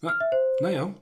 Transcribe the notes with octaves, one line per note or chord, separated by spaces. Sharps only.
F6
E5
C5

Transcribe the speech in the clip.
ja, naja.